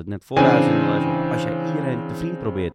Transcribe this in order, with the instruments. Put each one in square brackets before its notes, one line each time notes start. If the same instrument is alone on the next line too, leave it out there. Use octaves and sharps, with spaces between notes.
[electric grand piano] C#3 C4 D4 [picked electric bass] E3 [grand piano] G#5